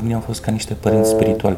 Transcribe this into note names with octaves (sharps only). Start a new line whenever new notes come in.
A2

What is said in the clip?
mine au fost ca niște părinți spirituali,